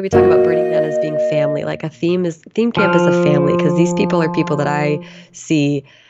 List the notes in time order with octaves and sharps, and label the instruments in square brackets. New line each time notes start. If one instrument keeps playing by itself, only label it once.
[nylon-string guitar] A#3 F#4 [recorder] D#5
[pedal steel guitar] F3 F6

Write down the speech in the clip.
we talk about Burning Man as being family. Like a theme is theme camp is a family because these people are people that I see